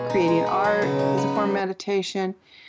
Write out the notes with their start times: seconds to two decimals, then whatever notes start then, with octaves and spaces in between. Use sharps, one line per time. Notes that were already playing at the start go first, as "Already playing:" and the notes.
Already playing: B2 G#3 G#4
0.10 D#4
0.27 G#3
0.46 B3
0.64 F#3
0.82 C#3
0.99 D#4
1.17 B3
1.35 F#3